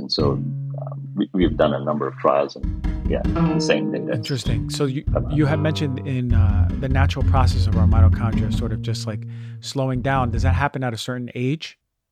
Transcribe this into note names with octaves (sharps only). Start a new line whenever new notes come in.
C#3
C3
D#3
D#3
E3
D#3
E3
D#3
D3
B2
B2
G#2
G2
F#2
F2
E2
F2
F2
F2
F#2
F2
F2
G#2
A2
A#2
G2
F#2
F2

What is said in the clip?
And so uh, we, have done a number of trials and yeah, the same data. Interesting. So you you had mentioned in uh, the natural process of our mitochondria sort of just like slowing down. Does that happen at a certain age?